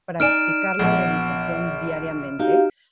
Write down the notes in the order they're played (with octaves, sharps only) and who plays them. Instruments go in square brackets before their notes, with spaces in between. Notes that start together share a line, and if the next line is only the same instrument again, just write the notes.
[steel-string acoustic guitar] D#4 D5 G#5 [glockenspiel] F6 D7 E7
[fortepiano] A#1 [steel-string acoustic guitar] E2 F#5
[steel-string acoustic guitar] D#4 [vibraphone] F#4 G4 F5